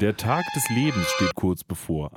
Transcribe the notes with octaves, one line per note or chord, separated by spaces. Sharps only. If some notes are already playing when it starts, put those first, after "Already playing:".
G#5 A5
C7
C5 D6 D#6 F#6 C7